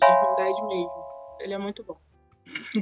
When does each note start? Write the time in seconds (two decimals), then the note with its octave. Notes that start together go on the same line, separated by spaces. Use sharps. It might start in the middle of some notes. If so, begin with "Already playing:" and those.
0.02 C#5 E5 F5 G#5 B5 C6